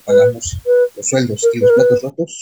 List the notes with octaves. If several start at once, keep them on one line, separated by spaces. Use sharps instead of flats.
B4
B4
A#4
B4
A#4
B4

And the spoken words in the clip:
pagamos los sueldos y los platos rotos